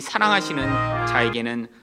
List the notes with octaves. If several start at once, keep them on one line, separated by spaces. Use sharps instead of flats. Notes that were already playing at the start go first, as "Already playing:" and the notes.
D#3 A#4 C5
A#1 C4 D#5
A#3 F4 G#4 D6